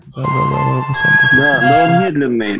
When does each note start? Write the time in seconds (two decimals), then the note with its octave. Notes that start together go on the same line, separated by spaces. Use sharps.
0.25 C6
0.55 A5
0.96 G#6
1.62 F5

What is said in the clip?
Да, да, да, WebAssembly. Да, да, он медленный.